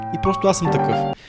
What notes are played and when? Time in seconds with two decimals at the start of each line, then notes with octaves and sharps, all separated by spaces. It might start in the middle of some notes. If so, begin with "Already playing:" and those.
Already playing: A2 G5
0.25 C#6
0.65 D3 G3 A#3 C#4 A5
0.79 G5
0.92 F5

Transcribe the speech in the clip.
И просто аз съм такъв.